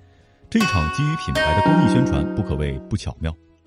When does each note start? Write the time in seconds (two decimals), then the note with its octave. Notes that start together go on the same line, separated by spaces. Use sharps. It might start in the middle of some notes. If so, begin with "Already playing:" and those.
0.60 F#4
1.35 D#4 G6 A#6
1.66 F#3 D4 E4